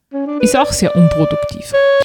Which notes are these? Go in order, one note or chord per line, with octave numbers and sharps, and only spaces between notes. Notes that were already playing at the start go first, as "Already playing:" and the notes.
C#4
D4
B4
C#5
D5
D5
C#5